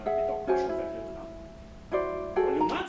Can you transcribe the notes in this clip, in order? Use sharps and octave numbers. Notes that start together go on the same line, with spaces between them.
G#4 E5 F#5
C#4 F#4 C5 G#5
E4
E4 F#4 C5 D5
F#4 G#4 A4 G5
A#5